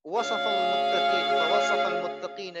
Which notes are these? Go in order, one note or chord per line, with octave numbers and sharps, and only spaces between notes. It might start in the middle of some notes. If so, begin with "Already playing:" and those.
D2 C#4 G#4 F5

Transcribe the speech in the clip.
wasafal muttaqin fa wasafal muttaqin